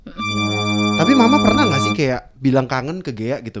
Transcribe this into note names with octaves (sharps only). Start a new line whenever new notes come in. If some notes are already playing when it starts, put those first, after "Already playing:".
G#2 D6